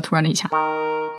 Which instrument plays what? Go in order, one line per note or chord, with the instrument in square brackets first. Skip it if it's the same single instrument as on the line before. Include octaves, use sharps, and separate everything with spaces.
[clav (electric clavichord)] D#3 [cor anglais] A#4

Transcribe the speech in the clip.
突然的一下，